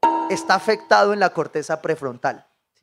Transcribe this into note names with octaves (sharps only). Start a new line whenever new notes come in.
E4 A#5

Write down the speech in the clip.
Está afectado en la corteza prefrontal,